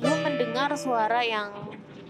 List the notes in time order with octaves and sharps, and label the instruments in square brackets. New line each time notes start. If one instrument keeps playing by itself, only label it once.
[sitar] E3 D5 E5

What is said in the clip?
gue mendengar suara yang